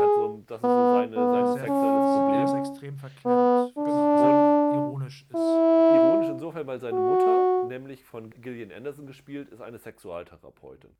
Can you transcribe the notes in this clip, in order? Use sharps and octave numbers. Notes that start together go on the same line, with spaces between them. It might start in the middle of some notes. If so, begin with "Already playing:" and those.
Already playing: G#4
B3
B3
C#4
B3
D4
E4
F#4